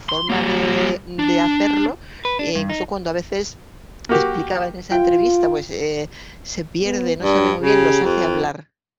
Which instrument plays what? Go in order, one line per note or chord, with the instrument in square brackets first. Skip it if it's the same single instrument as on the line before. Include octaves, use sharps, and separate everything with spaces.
[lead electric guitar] C6
G3 A#3
D4
[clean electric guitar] B4
D4
G2
D#4
[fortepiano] A#3 F#4 G4
[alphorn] F4 [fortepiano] G5
[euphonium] B3
[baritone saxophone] G2 [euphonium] D4
[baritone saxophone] C#3 [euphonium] G4
[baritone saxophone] F2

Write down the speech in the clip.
forma de, hacerlo, e incluso cuando a veces explicaba en esa entrevista, pues eh, se pierde, no sabe muy bien, los hace hablar